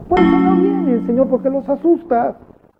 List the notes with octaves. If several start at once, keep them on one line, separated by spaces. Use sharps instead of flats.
F#3 A3 C#4 E4